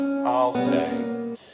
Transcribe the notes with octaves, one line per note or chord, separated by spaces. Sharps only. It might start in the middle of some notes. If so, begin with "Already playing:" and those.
Already playing: C#4
B2 G3 B3
C#4
B3
A#3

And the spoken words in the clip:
I'll say.